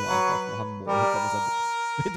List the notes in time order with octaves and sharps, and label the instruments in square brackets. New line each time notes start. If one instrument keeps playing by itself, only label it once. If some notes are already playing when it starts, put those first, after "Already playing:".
Already playing: [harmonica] B4
[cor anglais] F#3
[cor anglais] G3 [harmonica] A#4